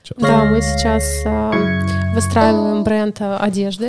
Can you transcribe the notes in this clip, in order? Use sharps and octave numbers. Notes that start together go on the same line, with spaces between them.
D2 G#3 C#5 F5 A#6 C7
F#2 C#3 E4 C#6 G#6 C#7
D4 E4